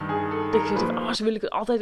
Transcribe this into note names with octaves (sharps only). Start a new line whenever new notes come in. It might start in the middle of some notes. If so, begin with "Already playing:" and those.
Already playing: G2 D#3
G#4
A4
A#4
A#2 F3 B4